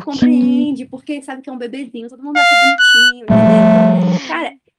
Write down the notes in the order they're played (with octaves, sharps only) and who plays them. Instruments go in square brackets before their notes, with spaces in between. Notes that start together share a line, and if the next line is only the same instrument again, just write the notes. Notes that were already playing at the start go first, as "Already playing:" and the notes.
[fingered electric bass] B3
[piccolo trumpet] F5
F#6
[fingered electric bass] A#2 F#3 G#3 [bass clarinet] A3
[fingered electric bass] F3 G3